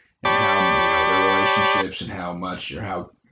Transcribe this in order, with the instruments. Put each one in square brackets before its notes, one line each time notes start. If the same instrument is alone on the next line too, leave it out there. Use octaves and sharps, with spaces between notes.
[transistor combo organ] G4 C#5 D5 A5 B5 D6